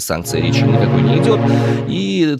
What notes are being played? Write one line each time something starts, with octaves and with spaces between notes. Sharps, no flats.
A#2 C#3